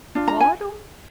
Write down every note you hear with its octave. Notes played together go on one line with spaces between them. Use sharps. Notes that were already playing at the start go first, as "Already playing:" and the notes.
D4 F4
A#5
G#5